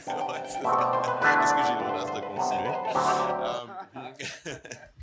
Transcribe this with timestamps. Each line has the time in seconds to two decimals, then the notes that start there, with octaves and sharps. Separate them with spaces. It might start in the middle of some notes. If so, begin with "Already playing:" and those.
0.07 C3 G3 B3 D4 G5
0.21 G5
0.35 A5
0.45 G5
0.55 G5
0.64 B2 A3 C4 E5
0.79 D5
0.93 C5
1.08 B4
1.21 E2 D3 A3 D4 B4
1.40 E5
1.50 D5
1.65 F#5
1.79 G2 D3 A3 E5
1.89 C5
1.98 B4
2.08 C5
2.23 B4
2.36 C3 F#3 B3 D4 A4
2.65 B4
2.75 C5
2.85 A4
2.95 D2 D3 F#3 C4 G4
3.08 G4